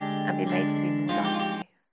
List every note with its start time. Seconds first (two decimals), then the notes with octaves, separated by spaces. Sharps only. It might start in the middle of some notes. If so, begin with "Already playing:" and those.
Already playing: D3 G#3 D4 G4
0.47 D3 G#3 D4
1.09 F3 G#3 C4 D#4 F4
1.25 G4
1.34 F4
1.40 G4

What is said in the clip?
and be made to be more like you.